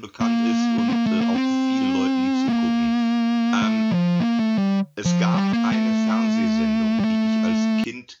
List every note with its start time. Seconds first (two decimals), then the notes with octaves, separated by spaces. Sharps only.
0.21 A#3
0.78 A#3
0.88 C4
0.92 A#3
1.06 A3
1.21 A#3
1.35 C4
2.48 A#3
3.63 A3
3.91 F3
4.20 A#3
4.39 A3
4.58 G3
5.05 F3
5.34 G3
5.53 A#3
5.72 A3
7.00 G3
7.04 A3